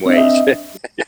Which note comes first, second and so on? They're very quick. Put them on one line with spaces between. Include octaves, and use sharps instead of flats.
C4 D4 E5 D#5